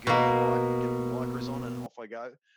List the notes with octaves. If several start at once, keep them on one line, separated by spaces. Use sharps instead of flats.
B2 A#3